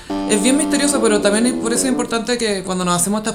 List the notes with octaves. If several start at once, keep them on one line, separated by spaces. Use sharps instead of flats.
G2
A2
G2
F#2
E2
F#2
D3